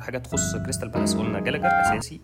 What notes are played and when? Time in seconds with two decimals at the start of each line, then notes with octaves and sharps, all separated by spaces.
0.32 G1 F2 E5 F#6
0.95 F#2 D#3 E3 G#3 D#4 E4
1.25 F3 G#4
1.64 F5 G5
1.86 G1 A2 D#3 F3 F6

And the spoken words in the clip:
حاجة تخص كريستال بالاس. قلنا جالاجر أساسي